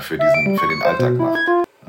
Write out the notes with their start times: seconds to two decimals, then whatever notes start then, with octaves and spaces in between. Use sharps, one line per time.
0.19 E5
0.34 D7
0.46 G3
0.58 C#6
0.70 C#7
0.85 C5
1.00 B2
1.19 E4
1.35 G#6
1.48 F4